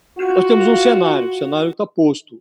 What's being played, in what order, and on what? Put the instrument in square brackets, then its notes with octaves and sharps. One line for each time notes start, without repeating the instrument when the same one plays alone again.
[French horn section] F4 F#4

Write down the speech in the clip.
Nós temos um cenário, o cenário está posto.